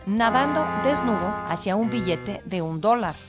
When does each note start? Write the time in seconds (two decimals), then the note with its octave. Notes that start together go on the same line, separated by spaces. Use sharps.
0.23 F2 F3 G#3
1.82 B2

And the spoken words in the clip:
nadando desnudo hacia un billete de un dólar.